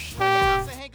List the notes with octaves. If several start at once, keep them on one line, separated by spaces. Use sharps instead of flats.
G4